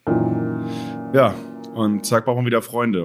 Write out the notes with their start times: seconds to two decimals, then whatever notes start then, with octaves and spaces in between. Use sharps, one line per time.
0.07 F#2 A#2 D#3 E3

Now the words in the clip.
Ja, und zack, brauchen wir wieder Freunde.